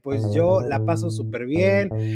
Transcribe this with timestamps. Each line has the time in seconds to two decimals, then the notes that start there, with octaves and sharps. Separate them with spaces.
0.12 A2
0.23 G#2
0.35 A2
0.48 A2
0.59 B2
0.72 A2
1.55 G#2
1.91 A2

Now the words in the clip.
Pues yo la paso súper bien,